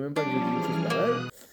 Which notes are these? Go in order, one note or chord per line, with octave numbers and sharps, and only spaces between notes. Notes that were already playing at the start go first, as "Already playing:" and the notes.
F3 G3 C#4 D4
E3 G#4 F6
B2 A#3 D#6 F#6